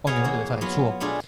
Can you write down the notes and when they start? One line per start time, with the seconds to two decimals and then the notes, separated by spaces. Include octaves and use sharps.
0.07 B3 F#4 G#4 C#5 D#5 F5
0.24 E3 A#3
0.61 F#3 B3 F4
1.00 B2 A3 D4 F4 G#4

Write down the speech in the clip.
ognuno deve fare il suo.